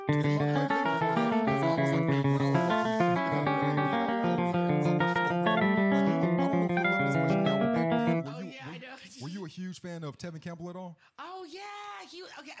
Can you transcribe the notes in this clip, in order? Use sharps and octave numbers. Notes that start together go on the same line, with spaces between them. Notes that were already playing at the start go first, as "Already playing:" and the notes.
Already playing: G4
D3
D3
D3
C#4
C#4 A4
E3 A#4
E3 A4
A#3 G4
A3 A4
C#3 G4
E3 E4
C#3 E4
E3
C#3
C#3
C#3
F3 E4
A3 F4
A3
F3 F4
C#4 E4
D3
C#4 G4
D3
C#4 G4
A#3
A#3
F3
F3
F3
D3
F3
F3 A#4
F3 A#4
F3
A3 C#5
F5
G3 E5
G3
C#4
E3
F3
C#4
F3
F3
G5
G3 F5
C#3
E3
G3
C#3 E5
A#3
E3
A#3
E3